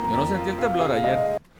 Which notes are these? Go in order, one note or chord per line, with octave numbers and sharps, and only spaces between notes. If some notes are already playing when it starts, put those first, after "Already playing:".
Already playing: F2 F3 A#3 A#5
F2
F4
C3 F5
G#4 F5
G#3 D#5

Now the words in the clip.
Yo no sentí el temblor ayer.